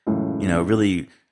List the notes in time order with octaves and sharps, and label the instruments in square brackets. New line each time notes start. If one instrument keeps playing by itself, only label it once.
[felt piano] C#2 F#2 A2 C#3 E3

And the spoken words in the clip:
you know really